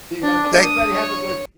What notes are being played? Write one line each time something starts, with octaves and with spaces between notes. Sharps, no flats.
D4
D#6
C#5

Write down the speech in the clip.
See you guys. Thank- Everybody have a good.